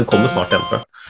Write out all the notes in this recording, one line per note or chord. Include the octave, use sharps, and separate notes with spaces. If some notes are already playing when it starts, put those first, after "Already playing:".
F3
C6